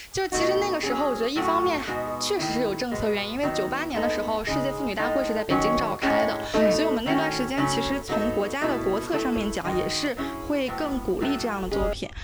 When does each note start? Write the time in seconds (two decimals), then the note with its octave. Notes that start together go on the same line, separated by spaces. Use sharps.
0.32 B2 A3 D#4 F#4
0.83 F#3 C#4 G#4
1.36 A2 F#3 A3 C#4 F#4
1.87 B2 G#3 D#4 F#4
2.39 D#3 A3 E4
2.91 B2 G#3 B3
3.43 D#3 F#3 B3 D#4
3.94 G#3 B3 D#4 A4
4.47 C#3 G#3 D#4 G#4
4.99 A2 G#3 D#4 A4
5.50 D#3 F#3 C#4
6.02 A2 G#3 C#4
6.54 B2 A3 D#4 A4
7.06 D#3 A3 C#4 F#4
7.57 C#3 F#3 A3 C#4
8.09 F#3 B3 D#4 A4
8.61 B2 A3 E4 A4
9.12 F#3 A3 E4 A4
9.65 D#3 G#3 D#4 F#4
10.17 F#3 C#4 E4 G#4
10.68 A2 F#3 B3
11.21 A2 F#3 A3
11.71 G#3 C#4 G#4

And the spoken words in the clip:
就是其实那个时候，我觉得一方面确实是有政策原因，因为九八年的时候世界妇女大会是在北京召开的，嗯，所以我们那段时间其实从国家的国策上面讲也是。会更鼓励这样的作品，